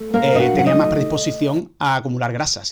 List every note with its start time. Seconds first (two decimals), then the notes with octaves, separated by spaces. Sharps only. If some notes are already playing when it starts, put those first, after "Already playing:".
Already playing: A3
0.13 A#2 A#3 A#4
0.33 D4 D#5
0.39 F#4 F#5
0.53 F#3
0.59 F#5
0.66 D#4 D#5
0.73 A3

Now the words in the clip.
eh, tenían más predisposición a acumular grasas.